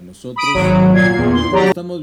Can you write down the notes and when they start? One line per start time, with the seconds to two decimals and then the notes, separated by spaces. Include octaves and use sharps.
0.36 B5 D#6 D7
0.54 G#1 F#3
0.93 A#2 G#6 C7
1.14 E2 A#2
1.33 C6
1.52 F#3 G4 D5 A#5